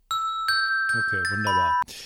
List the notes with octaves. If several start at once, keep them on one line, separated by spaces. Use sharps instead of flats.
E6
G6
G6
A6
B5